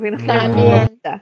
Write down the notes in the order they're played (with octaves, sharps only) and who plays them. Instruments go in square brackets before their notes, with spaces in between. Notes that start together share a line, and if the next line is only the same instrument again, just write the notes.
[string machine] A#2
[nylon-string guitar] G#2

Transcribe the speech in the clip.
quiere mandar También.